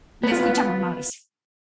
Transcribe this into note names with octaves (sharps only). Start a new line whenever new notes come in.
B3
F4
B3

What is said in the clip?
Le escuchamos, Mauricio.